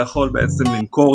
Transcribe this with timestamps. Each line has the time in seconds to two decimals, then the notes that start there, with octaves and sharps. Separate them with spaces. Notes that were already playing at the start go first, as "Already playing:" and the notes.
0.15 G#1
0.40 F#2 C#3 E3
0.65 F#4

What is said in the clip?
יכול בעצם למכור